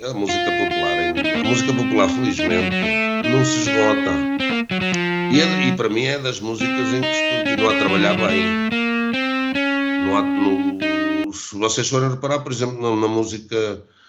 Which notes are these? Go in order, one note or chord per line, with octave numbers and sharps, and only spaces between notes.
F4
F4
C#4
D#4
A#3
C4
D#4
A3
F#3
F#3
A3
D#4
C#4
C4
A#3
F#3
F#3
F3
F#3
C4
D#4
C#4
C4
C#4
F#3
F3
F#3
F#3
A3
A#3
C4
C#4
D#4